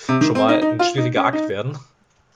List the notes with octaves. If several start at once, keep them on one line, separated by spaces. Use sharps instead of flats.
C3
D#3
C4
D#4
D#4
F4
D#4
C#4
D#4